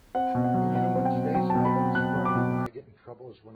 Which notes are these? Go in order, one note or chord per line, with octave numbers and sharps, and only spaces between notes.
C4 F#5
B2
F#5
F#3
B2 F#5
C4
G5
B2
F#3 G5
B2 A5
B5
C4
B2 F#6
F#3
D6
B2